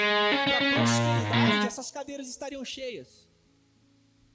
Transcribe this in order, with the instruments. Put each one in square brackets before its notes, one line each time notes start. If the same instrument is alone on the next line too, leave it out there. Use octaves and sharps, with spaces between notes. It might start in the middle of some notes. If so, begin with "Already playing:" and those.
Already playing: [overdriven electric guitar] G#3
C#4
C#4
C#4
A#2
G#2
A#2
G#3